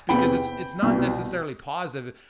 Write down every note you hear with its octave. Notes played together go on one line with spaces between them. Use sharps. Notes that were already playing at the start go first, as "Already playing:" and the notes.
E2 C3 E3 G5 B5
C2 B2